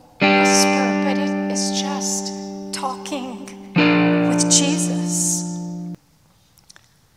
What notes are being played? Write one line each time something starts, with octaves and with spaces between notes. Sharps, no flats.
G3 D4 G4
F3 D4 A#4 D5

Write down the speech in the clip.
whisper, but it is just talking with Jesus.